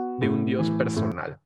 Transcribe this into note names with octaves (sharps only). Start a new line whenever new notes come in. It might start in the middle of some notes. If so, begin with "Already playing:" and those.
Already playing: B3 F#4
A2
E3
A2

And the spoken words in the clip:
de un Dios personal.